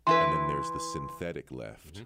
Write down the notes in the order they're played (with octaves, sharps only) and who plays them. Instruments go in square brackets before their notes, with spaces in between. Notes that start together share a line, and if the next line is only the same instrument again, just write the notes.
[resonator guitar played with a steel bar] E3 E4 B4 [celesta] C6